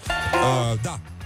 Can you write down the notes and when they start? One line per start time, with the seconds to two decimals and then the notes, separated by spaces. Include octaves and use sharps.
0.10 F5 A5
0.33 F#3 C4 F4